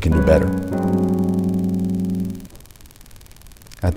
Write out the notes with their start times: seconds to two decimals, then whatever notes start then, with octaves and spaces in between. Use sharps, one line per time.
0.10 F#2 G#3 B4 C#5
0.71 G2 F#3 G#3 C4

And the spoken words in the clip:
can do better. At